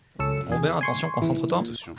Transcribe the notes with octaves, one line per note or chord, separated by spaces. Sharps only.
C#2 C#4 A4 E6 C#7
E2 G#4
G#5 C6 C#6
E3
A#2